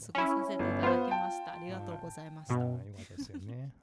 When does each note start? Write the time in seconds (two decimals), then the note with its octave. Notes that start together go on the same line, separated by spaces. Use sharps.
0.15 C#4 E4
0.59 G1
0.83 B3 F4 C5
1.10 G5 A5
2.50 B2